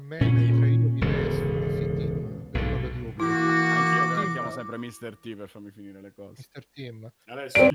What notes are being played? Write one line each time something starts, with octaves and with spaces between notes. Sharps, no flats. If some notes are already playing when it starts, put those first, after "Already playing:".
A#2 C#4
E1 C#2 G#2 D3
B1 G#2 D3
E3 A#3 E4 F#4 D6
C4 D5 D7